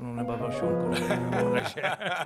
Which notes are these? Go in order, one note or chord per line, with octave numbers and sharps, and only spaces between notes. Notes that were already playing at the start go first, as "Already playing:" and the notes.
B3 F5
C#3 D#5
C#5
F3 B4
B3 A#4
A#4
B2
G#3
B4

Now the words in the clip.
mnou nebavil Sean Connery, jo, takže